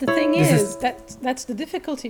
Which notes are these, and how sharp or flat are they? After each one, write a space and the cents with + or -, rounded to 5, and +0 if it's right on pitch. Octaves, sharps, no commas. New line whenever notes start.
E4 +15 C#5 +0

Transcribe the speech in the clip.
the thing is, is- that that's the difficulty